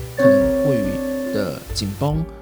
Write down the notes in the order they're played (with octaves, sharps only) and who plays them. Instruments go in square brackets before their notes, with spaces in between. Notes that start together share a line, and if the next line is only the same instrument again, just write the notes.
[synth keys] C4 C#5 A6